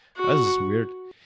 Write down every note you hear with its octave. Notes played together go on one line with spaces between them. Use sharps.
F#4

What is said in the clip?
Also es ist weird.